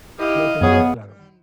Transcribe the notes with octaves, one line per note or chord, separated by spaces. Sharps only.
E4 G4 D#5 F5
F#2 B3 G#4 C#5